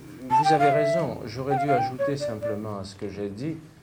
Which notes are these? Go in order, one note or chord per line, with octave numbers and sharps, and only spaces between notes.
A5
G5
F5
E5
G5
F5
F5
G5
C#5
D5
D5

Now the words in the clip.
vous avez raison, j'aurais dû ajouter simplement à ce que j'ai dit